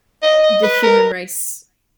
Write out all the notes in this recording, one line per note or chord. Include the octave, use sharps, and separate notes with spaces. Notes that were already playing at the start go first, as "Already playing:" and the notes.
D#5
D#5
B4
A#4